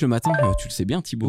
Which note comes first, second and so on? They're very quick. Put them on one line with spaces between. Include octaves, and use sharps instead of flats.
A5 E5 G6 D5 C6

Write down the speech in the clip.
le matin. Euh, tu le sais bien, Thibaut.